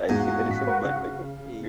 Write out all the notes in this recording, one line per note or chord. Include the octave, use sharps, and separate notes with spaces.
E2 G#2 F#4 F5
A1 B6
A#4 B4
C#3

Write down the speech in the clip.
aib kita Iya. disebar lagi Iya,